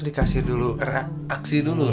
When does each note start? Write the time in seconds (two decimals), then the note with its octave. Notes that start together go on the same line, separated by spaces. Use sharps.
0.21 D3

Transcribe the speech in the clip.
dikasih dulu reaksi dulu